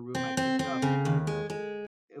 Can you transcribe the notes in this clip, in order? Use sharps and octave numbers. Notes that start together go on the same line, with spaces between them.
C4
C4
C4
C#3
D#2
G#3
G#3